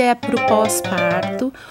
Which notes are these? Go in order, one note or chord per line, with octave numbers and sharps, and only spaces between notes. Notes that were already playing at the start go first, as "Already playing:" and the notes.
C#4
C4
G#3
F4
F#3
D5
E3
G3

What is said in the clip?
é para o pós-parto